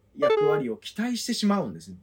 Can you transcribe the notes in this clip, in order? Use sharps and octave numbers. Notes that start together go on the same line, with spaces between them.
D5
A4
G#4